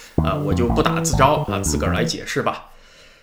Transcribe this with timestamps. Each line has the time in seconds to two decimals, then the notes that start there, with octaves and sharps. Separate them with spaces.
0.18 D#2
0.32 D3
0.51 F2
0.69 A1
0.86 E3
1.12 G#1
1.25 C3
1.37 D3
1.48 G2
1.66 D2
1.86 F2
1.98 E3